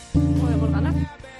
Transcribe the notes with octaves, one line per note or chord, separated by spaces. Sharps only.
E2 C#3 D4